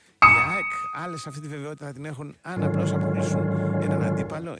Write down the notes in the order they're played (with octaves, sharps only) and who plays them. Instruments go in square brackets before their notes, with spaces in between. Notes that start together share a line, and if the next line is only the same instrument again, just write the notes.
[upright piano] D#6 C#7 E7
[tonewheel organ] G#2 D3 D#3 F#3 C#4 F4